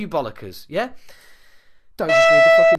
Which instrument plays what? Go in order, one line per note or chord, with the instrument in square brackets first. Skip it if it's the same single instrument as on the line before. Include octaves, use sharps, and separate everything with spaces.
[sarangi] E5